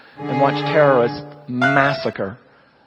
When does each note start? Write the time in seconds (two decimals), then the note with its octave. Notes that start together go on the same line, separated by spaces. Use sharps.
0.20 D3 G#4
1.62 E5 F5 F#6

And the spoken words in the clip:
and watched terrorists massacre